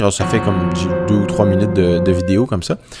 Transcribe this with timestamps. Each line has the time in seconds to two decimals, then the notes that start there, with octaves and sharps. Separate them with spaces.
0.20 G1 E2 F3 F#3 F#4
0.89 C5